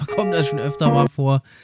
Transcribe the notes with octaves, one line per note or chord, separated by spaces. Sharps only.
G#4 F5
A#3 F4 B4 D5